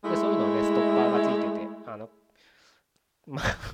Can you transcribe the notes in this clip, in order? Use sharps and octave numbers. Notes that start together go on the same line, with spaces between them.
G#3 A3 E4